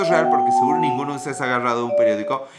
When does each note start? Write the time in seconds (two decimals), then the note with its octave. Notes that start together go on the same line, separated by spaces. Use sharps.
0.01 E5
0.10 B3 F#4 F#5
0.25 G5
0.40 G5
0.56 A5
0.69 F#5
1.89 D5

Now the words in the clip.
es real porque seguro ninguno de ustedes ha agarrado un periódico